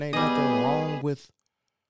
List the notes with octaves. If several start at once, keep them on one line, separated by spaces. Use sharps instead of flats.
G3 B3 G#4 B4 D#5